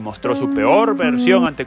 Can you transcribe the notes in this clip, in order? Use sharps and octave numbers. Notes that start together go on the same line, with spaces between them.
C#4
B3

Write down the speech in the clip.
mostró su peor versión ante